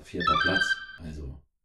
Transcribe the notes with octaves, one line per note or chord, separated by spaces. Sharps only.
A6
E6
D6
G6